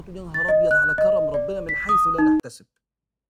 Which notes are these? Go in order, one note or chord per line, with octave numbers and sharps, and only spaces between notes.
A6
D#5
F#6
D#5
D5
B6
D#6
D#4